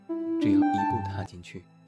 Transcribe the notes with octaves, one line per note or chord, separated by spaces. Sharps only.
E4
D4
G5
A5
G2